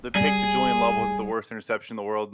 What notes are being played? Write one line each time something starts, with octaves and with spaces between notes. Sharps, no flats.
G3 G#4